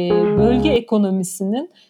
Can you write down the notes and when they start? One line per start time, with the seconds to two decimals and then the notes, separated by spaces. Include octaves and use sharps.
0.10 G#3 G#4
0.37 C#2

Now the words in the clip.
bölge ekonomisinin